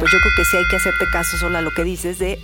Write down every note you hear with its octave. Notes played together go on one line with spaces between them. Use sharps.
F6 F#6 B6 C7 D#7